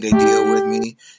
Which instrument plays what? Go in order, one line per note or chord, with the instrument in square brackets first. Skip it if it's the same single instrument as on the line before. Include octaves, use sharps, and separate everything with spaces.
[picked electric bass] A3 [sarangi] G4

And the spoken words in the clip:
They deal with me